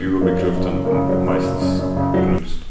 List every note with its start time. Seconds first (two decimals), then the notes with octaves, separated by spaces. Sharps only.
0.21 F#2 A#3
0.39 F#3
0.57 F#2
0.74 C#3
0.85 A#3
0.92 C#3 G#3
1.09 F#3
1.27 F#2
1.44 C#3
1.61 F#2
1.79 F#2
1.96 C#3
2.14 F#3